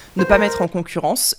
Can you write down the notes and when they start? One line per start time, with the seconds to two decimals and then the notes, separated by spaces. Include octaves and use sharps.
0.19 C5
0.29 A#4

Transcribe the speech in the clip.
ne pas mettre en concurrence.